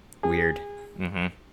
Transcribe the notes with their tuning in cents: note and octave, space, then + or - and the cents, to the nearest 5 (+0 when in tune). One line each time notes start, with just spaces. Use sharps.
G#4 -30